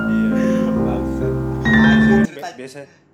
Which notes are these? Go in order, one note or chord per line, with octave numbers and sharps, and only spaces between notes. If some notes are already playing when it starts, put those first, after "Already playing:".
Already playing: A1 F6
C4
C2
C3
D2 A#6
A6
G6
A6
G3